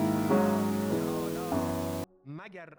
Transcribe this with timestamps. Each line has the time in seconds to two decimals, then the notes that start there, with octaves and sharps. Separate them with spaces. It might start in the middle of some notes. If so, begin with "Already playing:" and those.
Already playing: G#2 D#3 A#3 E4
0.29 G#2 F#3 C#4 G#4
0.90 E3 G#3 B3
1.52 F#2 E3 B3